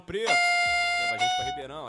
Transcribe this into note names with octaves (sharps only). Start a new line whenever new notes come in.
F5
F#5